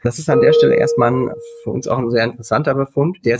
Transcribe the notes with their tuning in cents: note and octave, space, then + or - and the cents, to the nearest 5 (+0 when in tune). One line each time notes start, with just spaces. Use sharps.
A#4 +10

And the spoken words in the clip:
Das ist an der Stelle erstmal ein, für uns auch ein sehr interessanter Befund, der